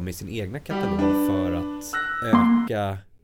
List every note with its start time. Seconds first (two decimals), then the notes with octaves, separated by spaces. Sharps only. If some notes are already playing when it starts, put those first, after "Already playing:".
0.71 G3 G4
0.99 D4 B4
1.93 E6 F#6 A#6
2.33 A#3 C6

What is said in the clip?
med sin egna katalog för att öka